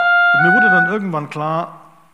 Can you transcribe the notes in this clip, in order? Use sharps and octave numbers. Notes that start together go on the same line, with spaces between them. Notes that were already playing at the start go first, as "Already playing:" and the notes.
Already playing: F5
F#5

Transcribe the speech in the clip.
und mir wurde dann irgendwann klar,